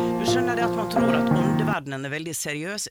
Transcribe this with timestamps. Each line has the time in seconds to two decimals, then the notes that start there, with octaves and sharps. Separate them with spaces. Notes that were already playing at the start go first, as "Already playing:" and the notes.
Already playing: A#2 F3 A#3
0.27 A#2
0.61 F3
0.96 C3 A#3
1.31 D#3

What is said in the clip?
Du skjønner det at man tror at åndeverdenen er veldig seriøs.